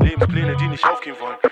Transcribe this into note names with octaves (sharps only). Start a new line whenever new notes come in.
A2
F#2
F3
C#3